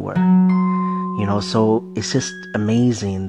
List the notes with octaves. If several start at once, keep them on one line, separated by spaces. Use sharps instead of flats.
F#3
C6
G#6